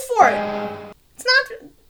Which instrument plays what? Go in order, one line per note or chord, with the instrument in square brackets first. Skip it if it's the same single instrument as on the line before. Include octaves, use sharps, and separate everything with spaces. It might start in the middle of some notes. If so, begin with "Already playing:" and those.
[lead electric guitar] G2 G#3 [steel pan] D#5 G5 G#5